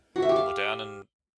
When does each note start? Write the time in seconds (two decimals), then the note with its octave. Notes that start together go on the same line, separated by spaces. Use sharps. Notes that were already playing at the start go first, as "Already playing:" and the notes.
0.16 F#4
0.22 E5
0.29 G4
0.36 F5